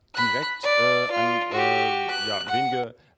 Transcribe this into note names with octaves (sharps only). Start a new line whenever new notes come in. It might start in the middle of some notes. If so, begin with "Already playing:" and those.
B5 F#6
D5
F4
F#4 G4
F#6
F#5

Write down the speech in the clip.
direkt äh, an äh, ja, wenige